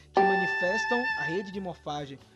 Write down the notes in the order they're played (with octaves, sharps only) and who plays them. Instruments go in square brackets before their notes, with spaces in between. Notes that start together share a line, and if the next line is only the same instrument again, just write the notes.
[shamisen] G4 [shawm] A5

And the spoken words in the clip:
que manifestam a rede de morfagem.